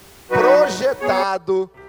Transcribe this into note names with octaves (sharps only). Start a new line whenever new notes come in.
F#3 D#4 F#4 B4
F#3 B3 G#4 C#5